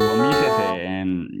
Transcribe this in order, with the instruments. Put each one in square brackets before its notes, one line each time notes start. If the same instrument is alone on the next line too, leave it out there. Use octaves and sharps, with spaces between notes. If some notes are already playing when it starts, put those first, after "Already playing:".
Already playing: [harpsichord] F#4 A4
[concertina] C#4
[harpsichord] F#4 A4
[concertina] A3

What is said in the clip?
von Mises en,